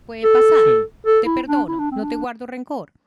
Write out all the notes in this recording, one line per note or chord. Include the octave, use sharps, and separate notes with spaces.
A4
A4
E4
D4
E4
D4
C4
D4